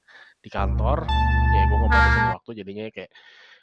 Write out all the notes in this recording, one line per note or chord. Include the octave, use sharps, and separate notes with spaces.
C2 A#2
C#2 A5
A#3